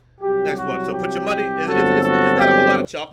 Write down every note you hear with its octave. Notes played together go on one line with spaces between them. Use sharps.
C2 C3 F#3 G4
F#4
G4
G4
G1 G2 D3 F#3 C4 F#4 A4
F#4 A4
G4